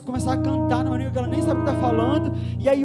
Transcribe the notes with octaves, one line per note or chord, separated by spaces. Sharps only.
F2 A#2 D#4
G#3 D#4 E4